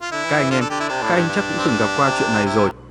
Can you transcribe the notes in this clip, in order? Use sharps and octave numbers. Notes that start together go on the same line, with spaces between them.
F4
D3 E4
E3
E3
D3 F4
A4
D3 G4
E4
C3 D4
A2
G2
G2
C4
D4
C3
E4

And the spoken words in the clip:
Các anh em, các anh chắc cũng từng gặp qua chuyện này rồi.